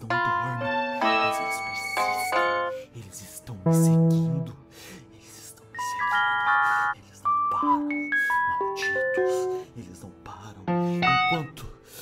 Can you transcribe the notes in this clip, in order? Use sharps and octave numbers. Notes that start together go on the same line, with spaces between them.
F4 B5 C6
B3 C#5 A5
A3 E4 D#5 G5 D6 E6
C#7
G#3 C4 F#5
G#3 F4 C5
E3
B5 A#6
B5 D6 G#6 B6
G#5 F6 A#6 G7
G#5 C#6 D#6 F6 F#6 A6
F#6
D6
D4
C#7
G#6
B5
G4
A6
C5
F#4
F3
F#5 D#6 A#6 E7